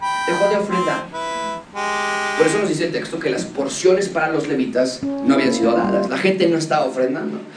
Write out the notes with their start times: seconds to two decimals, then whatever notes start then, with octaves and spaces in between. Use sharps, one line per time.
0.02 G5 B5
0.70 C4 C5
1.13 E4 B4
1.76 G#3 G4
5.03 C#4
5.27 E4
5.46 A#3
5.63 F4
5.84 G3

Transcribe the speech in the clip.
dejó de ofrendar. Por eso nos dice el texto que las porciones para los levitas no habían sido dadas. La gente no estaba ofrendando.